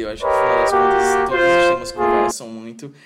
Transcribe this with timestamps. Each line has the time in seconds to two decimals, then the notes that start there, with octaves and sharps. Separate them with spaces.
0.23 G4 A#4 B4 C#5 D#5
0.70 A#3 F#4 G4
1.31 F4 C5
1.98 A3 A#3 F4 G#4